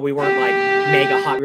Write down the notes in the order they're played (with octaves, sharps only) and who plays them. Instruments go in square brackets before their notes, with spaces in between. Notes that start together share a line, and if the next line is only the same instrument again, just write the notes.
[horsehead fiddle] G4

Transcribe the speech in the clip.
we weren't like mega hot. We